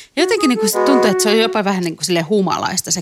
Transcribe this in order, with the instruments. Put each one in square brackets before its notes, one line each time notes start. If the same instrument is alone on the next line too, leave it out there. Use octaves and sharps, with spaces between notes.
[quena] F#4
G#4
A4
[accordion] G#3 B3 [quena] F#4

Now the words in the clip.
Ja jotenkin niinku sit tuntui, että se on jopa vähän niin kuin sille humalaista se